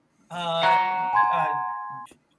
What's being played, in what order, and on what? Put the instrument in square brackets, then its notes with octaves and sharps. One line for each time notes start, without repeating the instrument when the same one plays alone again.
[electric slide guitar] F#5 A#5 [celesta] C#6
[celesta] G#5 C6 G#6